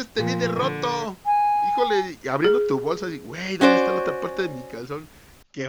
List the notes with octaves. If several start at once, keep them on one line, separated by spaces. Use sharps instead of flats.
A#2 F3
D3
G#5
G#4
C#4 F#4 C5 D5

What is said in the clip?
este viene roto. Híjole, abriendo tu bolsa, y, güey, ¿dónde está la otra parte de mi calzón? Qué